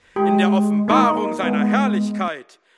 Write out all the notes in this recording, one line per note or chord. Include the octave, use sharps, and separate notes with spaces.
G#3 G4
A#3 D#4
G#3 B3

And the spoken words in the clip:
in der Offenbarung seiner Herrlichkeit